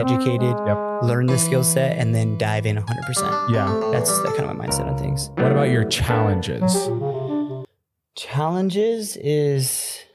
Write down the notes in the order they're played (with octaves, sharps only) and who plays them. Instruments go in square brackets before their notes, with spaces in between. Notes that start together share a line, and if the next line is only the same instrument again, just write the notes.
[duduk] C4
G#3
[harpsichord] E3
G#5
F5
G3
D4
C3
A3
A2
E2
G3
A4
[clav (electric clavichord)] C#2 A#4
E3 F#3 G3 A3 B3
A#3 B3 D4 A4
[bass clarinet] F#3
G4
A#2
C#3
C3
D4
C3